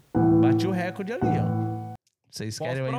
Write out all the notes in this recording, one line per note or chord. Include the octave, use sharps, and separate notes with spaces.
A2 E3 F#5
A2 E3 F#5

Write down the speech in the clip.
bati o recorde ali, ó. Vocês Posso querem aí, não?